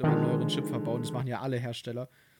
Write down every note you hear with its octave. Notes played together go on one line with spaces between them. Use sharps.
D3 D#3 F3 G#3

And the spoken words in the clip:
immer einen neueren Chip verbauen. Das machen ja alle Hersteller.